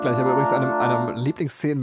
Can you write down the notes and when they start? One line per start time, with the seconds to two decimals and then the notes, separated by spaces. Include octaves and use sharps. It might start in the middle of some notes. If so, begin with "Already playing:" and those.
Already playing: A3 D4 F4
0.24 A#5
0.70 A#5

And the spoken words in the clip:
gleich, aber übrigens eine meiner Lieblingsszenen,